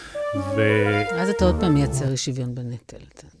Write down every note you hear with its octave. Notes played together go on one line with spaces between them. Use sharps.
D5
C#4
C#5
B4
F5
A#4
D#2
A4
C#2
C3